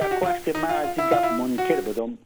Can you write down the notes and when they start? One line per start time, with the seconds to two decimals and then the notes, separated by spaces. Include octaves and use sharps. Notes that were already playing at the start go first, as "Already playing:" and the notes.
0.01 G4
0.11 F#4
0.26 F4
0.55 D#4
0.69 F4
0.84 F4
0.98 E4
1.11 F4
1.23 E4
1.58 F#4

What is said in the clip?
یک وقت من از این گپ منکر بدم